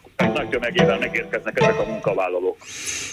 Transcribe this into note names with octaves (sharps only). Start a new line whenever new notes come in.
A2 F3
G2 E3 F#5
A4 C5 D#5 E5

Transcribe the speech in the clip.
hogy nagy tömegével megérkeznek ezek a munkavállalók.